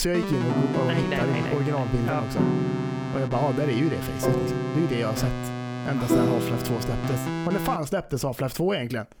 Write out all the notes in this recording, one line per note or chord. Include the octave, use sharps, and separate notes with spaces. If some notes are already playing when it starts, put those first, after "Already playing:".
A3
G3
F#3
E3
C2 B2 D3 G3
E3
F#3
E3
B2
C3
E2 D3 F#3
C3
D3 F#3 B3 F#4 C5
B2
E3 G3 B3 E4
C3
E3
E3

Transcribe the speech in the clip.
Så jag gick in och, och Nej, hittade nej, nej, originalbilden. Ja. också. Och jag bara, ja, där är ju det facet liksom. Det är ju det jag har sett. Ända sedan Half-Life 2 släpptes. Och när fan släpptes Half-Life 2 egentligen?